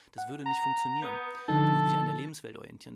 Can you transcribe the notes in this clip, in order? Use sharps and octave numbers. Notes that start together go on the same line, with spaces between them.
F#5
A#5
B3 D#6 G6
D3 F3 D#4 A4